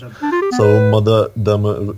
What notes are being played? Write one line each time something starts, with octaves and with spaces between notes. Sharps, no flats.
D4
F4
G4
B3
B4